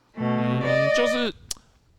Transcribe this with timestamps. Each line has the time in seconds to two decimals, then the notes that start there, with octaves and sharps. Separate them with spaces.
0.16 B2 A3
0.63 D5 D#5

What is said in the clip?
嗯，就是。